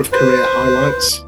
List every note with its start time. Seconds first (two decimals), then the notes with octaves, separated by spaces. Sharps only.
0.12 B4 C5